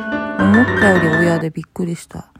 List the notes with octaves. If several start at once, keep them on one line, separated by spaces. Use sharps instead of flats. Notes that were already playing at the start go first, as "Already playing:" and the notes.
Already playing: A3 F#6
D4
G2 G6
A6
F#3 A#6
G6
A6
A3 A#6
A6
D4